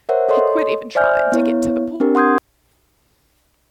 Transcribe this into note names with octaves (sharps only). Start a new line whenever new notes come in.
A#4 C5 C#5 E5 F#5
A4 C#5 D#5 C6
C5 D5 E5 G#5 F6 G6
B3 E4 C#5
C4 D4 G4 A#4
F#5 C6 D#6 G6 G#6